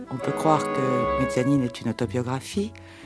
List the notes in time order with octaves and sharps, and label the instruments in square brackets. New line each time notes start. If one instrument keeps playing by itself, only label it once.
[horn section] D#3 G#3 B3 C#5